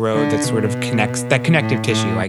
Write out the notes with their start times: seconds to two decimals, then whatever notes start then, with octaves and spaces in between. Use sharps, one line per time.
0.15 D3
0.44 B2
1.59 A2
1.87 A2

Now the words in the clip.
road that sort of connects that connective tissue, I